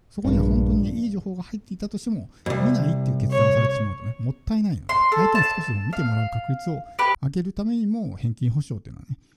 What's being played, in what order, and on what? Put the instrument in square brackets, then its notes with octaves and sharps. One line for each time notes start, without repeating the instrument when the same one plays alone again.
[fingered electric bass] A#1 G2
[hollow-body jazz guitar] C2 F2
[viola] C#5
[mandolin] C6
A4
A5
F5
G4 B4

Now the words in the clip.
そこには本当にね、いい情報が入っていたとしても、見ないっていう決断をされてしまうとね、もったいないので、相手に少しでも見てもらう確率を上げるためにも、返金保証っていうのはね、